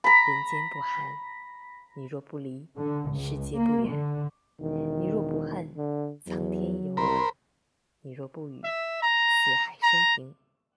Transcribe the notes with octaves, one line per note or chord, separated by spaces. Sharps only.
A#5 B5
D3
C#2
A#3
D3
E1 D#3
D3
E2 F#3
C2 A#4 C5 B5
E5
A#5
A#5